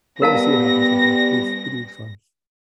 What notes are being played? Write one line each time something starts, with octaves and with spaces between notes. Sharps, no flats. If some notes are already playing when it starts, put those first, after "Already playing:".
G3 B3 A#4 F5 A5 A#6